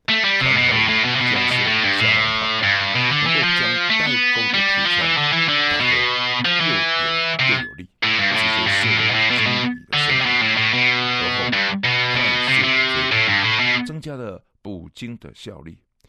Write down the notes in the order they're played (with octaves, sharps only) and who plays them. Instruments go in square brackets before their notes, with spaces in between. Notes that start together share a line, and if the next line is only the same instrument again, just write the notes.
[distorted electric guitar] A3
G3
C3
B2
A2
A2
B2
C3
B2
B2
B2
A2
G2
A2
G2
B2
D3
E3
F3
A3
B3
G3
F3
E3
D3
E3
D3
B2
F3
E3
C3
A2
G2
B2
A2
G2
A2
A2
B2
A2
B2
A2
B2
D3
C3
C3
B2
A2
A2
B2
G2
B2
B2
C3
C3
A2
G2
A2
B2